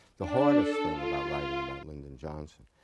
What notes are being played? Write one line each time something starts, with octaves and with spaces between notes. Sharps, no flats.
D4
A4
F4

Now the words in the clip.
the hardest thing about writing about Lyndon Johnson